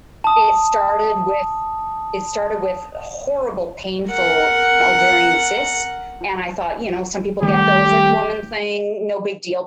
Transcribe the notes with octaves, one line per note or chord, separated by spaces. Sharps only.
A5 D#6
A#4 F#5
D#3 G3 A3 G4